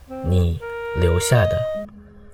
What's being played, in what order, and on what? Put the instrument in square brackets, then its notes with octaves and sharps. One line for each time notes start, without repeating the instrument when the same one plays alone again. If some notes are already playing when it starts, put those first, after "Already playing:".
[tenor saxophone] C4
A#4
D#5